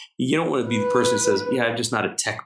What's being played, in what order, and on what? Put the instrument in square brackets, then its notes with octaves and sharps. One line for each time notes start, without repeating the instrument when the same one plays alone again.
[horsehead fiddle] B4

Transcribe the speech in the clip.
You don't want to be the person who says, "Yeah, I'm just not a tech